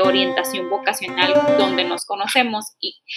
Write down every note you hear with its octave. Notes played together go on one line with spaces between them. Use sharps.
C4
C4
D4
D4
C4
C4